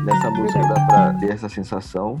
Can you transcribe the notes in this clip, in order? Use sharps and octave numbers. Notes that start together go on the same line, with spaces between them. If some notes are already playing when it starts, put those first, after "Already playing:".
Already playing: D3
F#3 A#5
A5
F#3
A5
D3
G#5
D3 G5
G#5
F#3